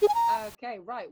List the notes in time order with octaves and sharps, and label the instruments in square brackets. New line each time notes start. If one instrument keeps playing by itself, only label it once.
[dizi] G#4
G#5
A#5